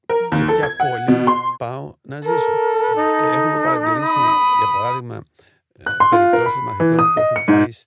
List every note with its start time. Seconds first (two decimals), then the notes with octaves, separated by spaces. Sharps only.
0.09 A#4
0.32 D#2
0.48 A4
0.63 G#6
0.80 F#5
1.08 B2
1.27 C6
2.25 A4 A#4
2.96 D#4
4.02 B5 D#6
5.86 F#6
6.00 C6
6.12 F4
6.33 A#4
6.46 B5
6.80 E3
6.99 D#6
7.17 D#5
7.36 C#7
7.48 G#2